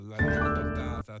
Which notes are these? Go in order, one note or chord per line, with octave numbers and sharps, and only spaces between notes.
E1 D2 D3 A6
G6
F#6
D6
E6